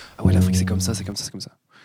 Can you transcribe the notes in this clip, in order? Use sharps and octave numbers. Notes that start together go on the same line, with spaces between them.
F#2